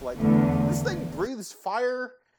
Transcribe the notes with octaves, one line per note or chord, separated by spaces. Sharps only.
E2 D3 A3